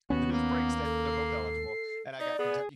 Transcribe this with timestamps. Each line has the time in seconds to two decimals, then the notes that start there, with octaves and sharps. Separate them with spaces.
0.10 D#2 B3 C#4 F#4
0.32 A#3
0.85 A4
1.07 C7
2.20 D#4 D5
2.39 B3 G#4